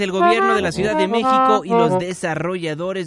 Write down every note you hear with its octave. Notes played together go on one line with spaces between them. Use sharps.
F4
G4
F2
D2
D#4
A#3
C4
A#3
F#3